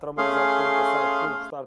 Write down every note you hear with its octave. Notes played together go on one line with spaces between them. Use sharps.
A3 C#4 G#4 F5 C6